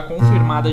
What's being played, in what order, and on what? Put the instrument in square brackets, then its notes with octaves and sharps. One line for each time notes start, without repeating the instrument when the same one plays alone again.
[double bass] A#2